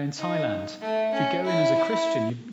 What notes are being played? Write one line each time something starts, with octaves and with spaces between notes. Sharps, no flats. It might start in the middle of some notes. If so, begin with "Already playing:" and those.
D#4
A3
C#4
E4
E4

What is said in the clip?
in Thailand, if you go in as a Christian,